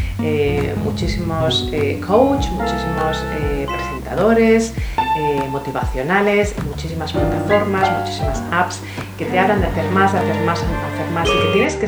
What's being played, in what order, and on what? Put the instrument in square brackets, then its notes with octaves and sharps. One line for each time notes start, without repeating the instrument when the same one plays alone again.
[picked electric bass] A#3
B1 F3
D1 C2 G#3
A#1 C3
[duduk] D3 [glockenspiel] G#5
[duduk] E3 [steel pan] A#3 F5 A#5 [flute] A4
[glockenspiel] F#6
[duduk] A#2 [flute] F4 [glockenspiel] C6 B6 E7
[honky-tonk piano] A5
[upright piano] D#3 E3 F#3 D4 F4
G#6 B6 C7 F7
F#4 D5 F5 G5 A5
E5 G5
D#2
[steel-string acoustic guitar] D3 [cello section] F#3 A#3 B3
[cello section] G3 D#4 A#4
G#3 D4 A#4
A3 D4 C5
[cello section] F3 G3 [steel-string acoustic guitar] G#4 A#4 C#5 [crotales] D6 D#7 G7